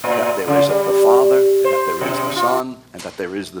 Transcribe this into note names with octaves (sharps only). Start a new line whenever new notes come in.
A2
C#3
G3
C5
B2
F4